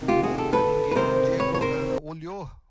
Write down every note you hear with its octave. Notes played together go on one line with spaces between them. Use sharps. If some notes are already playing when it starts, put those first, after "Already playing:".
Already playing: C3 D#3
F4 G4
F#4 G#4
G4 A4
A4 B4
B4
C3 D#3 A#4 C5
B4 C#5
C#5
A#4 C5